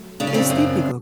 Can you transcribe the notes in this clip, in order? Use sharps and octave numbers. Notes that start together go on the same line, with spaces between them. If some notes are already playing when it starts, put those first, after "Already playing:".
C#3 D4
C#4
C4 D4
F#2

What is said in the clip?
es típico